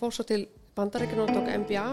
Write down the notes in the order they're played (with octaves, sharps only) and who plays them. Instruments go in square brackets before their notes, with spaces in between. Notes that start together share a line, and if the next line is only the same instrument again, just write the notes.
[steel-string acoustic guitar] D#3 E4 A4
[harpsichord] B3